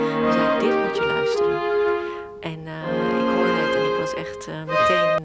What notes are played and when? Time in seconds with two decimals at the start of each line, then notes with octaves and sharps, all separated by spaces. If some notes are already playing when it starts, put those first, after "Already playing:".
Already playing: D#3 A#3 C#4
0.22 C5 D#5
0.59 D#4 G4
0.96 G4 A#4
1.34 F4 G#4
2.83 F3 A#3 C#4 G#4 C5
4.70 C5 D#5